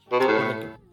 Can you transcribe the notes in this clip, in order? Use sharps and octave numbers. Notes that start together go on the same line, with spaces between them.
B2
C3
A2